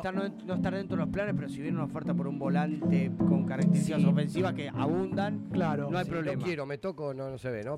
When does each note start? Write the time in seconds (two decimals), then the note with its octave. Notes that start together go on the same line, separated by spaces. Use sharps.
0.13 F#3 A3 D4
0.51 A2 F3 G#3 C4
0.89 A2 F3 G#3 C4
1.27 C#3 F#3 A#3 C#4
1.66 C#3 F#3 A#3 C#4
2.05 F3 A#3 D#4
2.43 F3 A#3 D#4
2.82 A2 F3 G#3 B3 E4
3.20 A2 F3 G#3 B3 E4
3.59 D3 F3 G#3
3.97 D3 F3 G#3
4.35 A#2 G3 C4 D#4
4.74 A#2 G3 C4 D#4
5.12 A2 E3 G#3 C#4
5.51 A2 E3 G#3 C#4
5.89 C#3 E3 G3
6.27 C#3 E3 G3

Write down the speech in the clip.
estar no, no estar dentro de los planes, pero si viene una oferta por un volante con características Sí. ofensivas que abundan, Claro. no hay problema. No quiero, me toco, no, no se ve, ¿no?